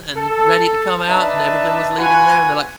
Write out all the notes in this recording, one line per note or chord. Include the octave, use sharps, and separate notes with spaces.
A4
D4 D#4 B4 D5 E5 A5
F4 F#4 B4 F#5 G#5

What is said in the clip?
and ready to come out, and everything was leading there. And they're like,